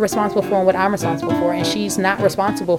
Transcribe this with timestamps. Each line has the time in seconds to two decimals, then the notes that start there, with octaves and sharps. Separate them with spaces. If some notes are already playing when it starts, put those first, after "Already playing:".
0.12 D2 F4 G4
0.42 D3 F#3
0.71 F#2
1.00 C#3 E3 G3
1.22 F4
1.29 F#2 D4 E4
1.59 C#3 E3 G3
1.88 E2
2.18 C3 D#3
2.47 C#4 D#4